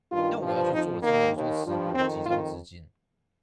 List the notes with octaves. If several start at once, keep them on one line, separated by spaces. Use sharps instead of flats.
G2 D#3 F4
G2 F3
F2 F3 D#4
D#2 D#3 A#3
D#2 D#3
G2 F3
F2 D#3 C4
F2 D#3 F4